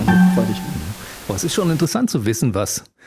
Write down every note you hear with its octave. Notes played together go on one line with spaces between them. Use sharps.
F#3 G5 A5 G6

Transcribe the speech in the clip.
Also freu dich mit. Aber es ist schon interessant zu wissen, was